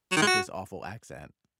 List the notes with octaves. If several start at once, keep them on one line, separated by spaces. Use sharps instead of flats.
F#3
D#3
G#3
F#4